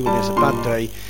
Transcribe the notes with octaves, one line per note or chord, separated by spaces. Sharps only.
G3 A5
A#2 C6